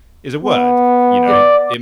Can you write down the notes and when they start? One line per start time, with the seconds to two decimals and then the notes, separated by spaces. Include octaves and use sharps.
0.45 B3
1.29 D5